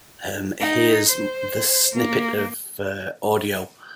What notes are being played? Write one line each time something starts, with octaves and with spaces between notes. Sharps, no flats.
D#4
C5
A#3